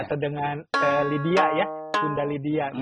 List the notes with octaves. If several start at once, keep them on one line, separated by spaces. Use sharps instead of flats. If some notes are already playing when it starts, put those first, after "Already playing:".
C#4
D#3
G#3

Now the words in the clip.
Atau dengan ke Lydia ya, Bunda Lydia Mm-mm.